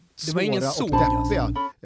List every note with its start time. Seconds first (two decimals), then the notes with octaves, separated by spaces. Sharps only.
0.92 A#1 C#4 D4 C5 A5 B5
1.55 C#4 A4 B5